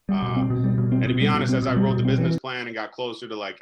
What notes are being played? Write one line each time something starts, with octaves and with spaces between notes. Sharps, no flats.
G3
B2
C4
B2
G3
B2
C4
B2
G3
B2
C4
B2
G3
B2
C4
E3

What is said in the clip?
Uh, and to be honest, as I wrote the business plan and got closer to like